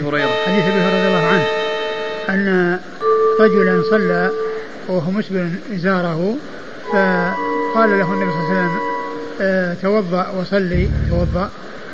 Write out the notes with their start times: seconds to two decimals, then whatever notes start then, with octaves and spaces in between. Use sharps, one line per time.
0.17 A4 D#5
3.01 A4 D6
6.86 G#4 A#4 C#5 G#5 B5
7.36 D4 A#4 C#6
10.74 A1 D2